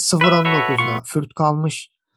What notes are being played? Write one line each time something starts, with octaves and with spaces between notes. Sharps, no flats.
B4 E5
F#4 A4 B4 C#5 E5
A3 B3 F4 C#6